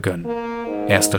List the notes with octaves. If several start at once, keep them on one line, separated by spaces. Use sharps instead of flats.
A#3
G#2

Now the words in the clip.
gönnen. Erster